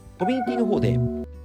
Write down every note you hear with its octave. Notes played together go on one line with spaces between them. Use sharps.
F#5
A#3 F#4 E5
B2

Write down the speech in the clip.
コミュニティの方で、